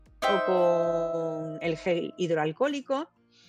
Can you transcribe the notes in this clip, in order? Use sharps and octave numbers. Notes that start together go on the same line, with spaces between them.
D#4 C5 E5 G5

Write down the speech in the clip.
o con el gel hidroalcohólico.